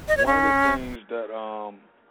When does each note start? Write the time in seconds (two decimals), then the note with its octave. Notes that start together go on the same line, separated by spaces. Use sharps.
0.08 D#5
0.17 C#5
0.26 C#4